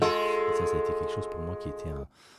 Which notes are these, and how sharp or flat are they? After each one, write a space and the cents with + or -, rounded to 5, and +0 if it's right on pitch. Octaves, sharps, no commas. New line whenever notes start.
G#3 +5 F4 +40 A4 +0